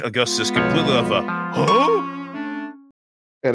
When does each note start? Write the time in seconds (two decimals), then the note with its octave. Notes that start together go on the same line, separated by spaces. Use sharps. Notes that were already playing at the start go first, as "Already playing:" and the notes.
0.25 G#3 B3 F4
0.56 B1 F3 C#5
1.28 F3
1.68 C#4 C#6
2.33 A3 D4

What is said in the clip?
Augustus completely off a huh? And